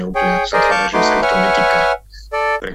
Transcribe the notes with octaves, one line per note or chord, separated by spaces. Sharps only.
G#4 C#5 G5
G#4 A#4 C5 D5 D#5
F5 A5 C#6 D6 G6
A3 D#4 F#4 B4 C6 D6
B4 C#5 E5 F#5 G#5 F6
A4 D5